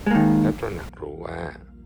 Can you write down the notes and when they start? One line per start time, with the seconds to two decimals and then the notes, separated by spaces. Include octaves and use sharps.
0.06 G#3
0.11 A#3
0.15 D#3